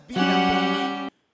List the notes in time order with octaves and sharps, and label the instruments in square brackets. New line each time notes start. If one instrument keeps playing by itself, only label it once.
[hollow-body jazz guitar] F#3 [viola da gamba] G3 G4 [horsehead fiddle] C#4 [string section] F#5